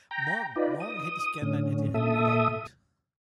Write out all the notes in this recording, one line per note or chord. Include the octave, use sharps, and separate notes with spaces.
G5 A#5
D#4 F4 B4 D5
D#6
A2 D3 C#4
A#2 A4 E5 D#6